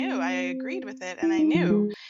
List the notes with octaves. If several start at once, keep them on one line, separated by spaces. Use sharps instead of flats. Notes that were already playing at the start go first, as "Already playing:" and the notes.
Already playing: C4 C5
E4
D#4
F3 F4
G#3 G#4